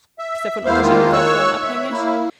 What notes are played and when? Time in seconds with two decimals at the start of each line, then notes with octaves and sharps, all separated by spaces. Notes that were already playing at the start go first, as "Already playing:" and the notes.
0.19 E5
0.66 E2 A#3 E4 C5 F5
0.81 D#3 G#3 A#3 F4
1.13 C#5 C#6 E6 F#6
1.63 E5
1.91 A#3 E4